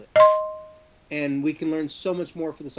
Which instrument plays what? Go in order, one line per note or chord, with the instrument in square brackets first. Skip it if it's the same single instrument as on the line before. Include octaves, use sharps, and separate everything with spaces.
[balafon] D#5 C6